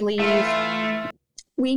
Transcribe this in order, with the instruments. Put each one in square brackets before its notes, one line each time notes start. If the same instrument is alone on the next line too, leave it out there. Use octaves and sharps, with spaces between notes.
[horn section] E3 E4 F4 [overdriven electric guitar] A3 [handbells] E5